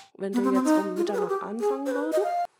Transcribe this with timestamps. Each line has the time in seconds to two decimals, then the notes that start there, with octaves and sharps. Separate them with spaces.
0.33 B3
0.44 C4
0.54 C4
0.65 D#4
0.97 F4
1.07 G#4
1.13 B4
1.18 G#4
1.29 G4
1.60 G#4
1.86 C5
1.91 B4
2.12 D#5
2.23 F5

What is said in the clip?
Wenn der jetzt um Mitternacht anfangen würde,